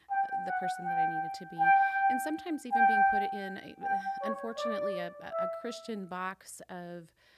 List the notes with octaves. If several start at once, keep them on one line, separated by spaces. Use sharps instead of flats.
G5
F#5
G5
G5
G5
G5
C#5
D5
E5